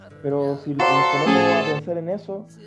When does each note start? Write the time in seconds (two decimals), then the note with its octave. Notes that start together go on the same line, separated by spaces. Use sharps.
0.80 F#4 A4 C5 D5 F5 A#5 C6
1.26 A3 C#4 G#4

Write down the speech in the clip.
pero si nos ponemos a pensar en eso,